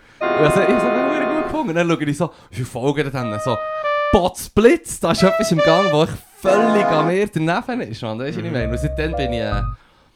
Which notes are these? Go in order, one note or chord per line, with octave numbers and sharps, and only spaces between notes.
E2 C3 G#3 F4 F#4 D#5
D#5
D5
E5
D5
C#3 E3 G#3 B3 F4
C2 D#5
B4 D5 F5
G1 A#2 D#6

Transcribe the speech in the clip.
ich habe es einfach hure gut gefunden. Und dann schaue ich so, wie Folgen dann so, Botsblitz, da ist etwas im Gang, wo ich völlig an mir daneben ist, man. Weißt du, was ich Mhm. meine? Und seitdem bin ich, äh,